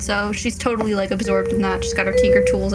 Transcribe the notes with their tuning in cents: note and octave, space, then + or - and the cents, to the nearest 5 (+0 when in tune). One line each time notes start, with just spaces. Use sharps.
A#4 -10
B4 +25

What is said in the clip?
So she's totally like absorbed in that. She's got her tinker tools